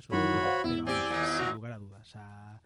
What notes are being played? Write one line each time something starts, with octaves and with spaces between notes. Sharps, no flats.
F#2 D#3 E3 F#4 C#5 B5
C5 F5 F#5
E2 E4
C4 G4 D5 G#5
D#2 A#2
F#4 A#5